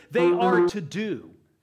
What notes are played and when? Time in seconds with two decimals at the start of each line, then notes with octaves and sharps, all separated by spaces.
0.18 F3
0.41 F#3
0.52 F3